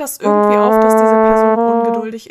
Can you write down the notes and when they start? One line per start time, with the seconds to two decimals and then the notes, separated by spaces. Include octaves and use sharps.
0.25 G#3
0.69 A3
1.56 A#3